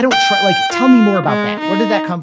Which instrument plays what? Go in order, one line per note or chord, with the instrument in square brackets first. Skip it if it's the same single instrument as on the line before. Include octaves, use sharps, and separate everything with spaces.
[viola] G5
F4
G#3
D#4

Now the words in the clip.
don't try, like, tell me more about that. Where did that come